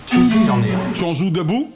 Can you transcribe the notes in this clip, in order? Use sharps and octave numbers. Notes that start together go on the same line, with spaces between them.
B3
A3
G3
F#3